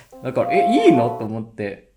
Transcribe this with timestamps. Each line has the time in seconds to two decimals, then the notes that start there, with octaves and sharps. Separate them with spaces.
0.12 C4
0.36 C#5 F5 A5
0.54 C5 E5 G5 G#5
0.77 F3 F4 F#4 D#6
0.91 A3 D#4 F#4 A4
1.06 B5